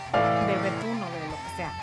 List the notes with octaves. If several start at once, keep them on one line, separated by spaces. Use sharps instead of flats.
A2 E3 D5 F5